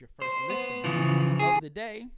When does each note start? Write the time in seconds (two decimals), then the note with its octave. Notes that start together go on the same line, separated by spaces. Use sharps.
0.22 C5
0.50 B3
0.84 C#3 E3 F3
1.39 G#4